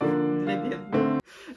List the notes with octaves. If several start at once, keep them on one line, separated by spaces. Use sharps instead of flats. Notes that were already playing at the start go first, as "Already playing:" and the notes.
D3 F3 A#3 D4 D5
F5
D3 A3 C4